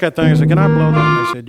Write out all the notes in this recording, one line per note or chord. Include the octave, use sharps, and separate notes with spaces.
A1 D#3 B3
A#3
F4 D6